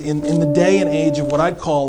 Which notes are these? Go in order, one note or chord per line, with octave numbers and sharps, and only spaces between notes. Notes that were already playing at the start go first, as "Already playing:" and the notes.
D4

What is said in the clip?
in, in the day and age of what I'd call